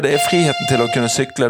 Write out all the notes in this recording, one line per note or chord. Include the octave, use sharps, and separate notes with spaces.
F5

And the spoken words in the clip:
Det er friheten til å kunne sykle,